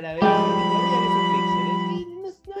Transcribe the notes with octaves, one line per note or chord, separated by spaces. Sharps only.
F3 G3 G#3 G4 G5 B5